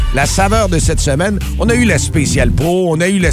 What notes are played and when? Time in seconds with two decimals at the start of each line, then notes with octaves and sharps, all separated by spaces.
0.21 F#1
1.32 C2
1.66 E1 A1 C#3 D4
2.15 F2 D#3 F3 B3